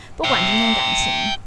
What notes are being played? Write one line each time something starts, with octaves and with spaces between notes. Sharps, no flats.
E5 G5